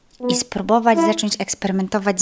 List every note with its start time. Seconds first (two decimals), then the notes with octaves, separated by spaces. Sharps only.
0.20 B3
0.95 E4